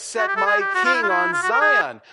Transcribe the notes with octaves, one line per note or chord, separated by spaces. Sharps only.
F#4
G4
A4
G#4
G4
F#4
F4
E4
F4
E4
F4
F#4
A#4
G#4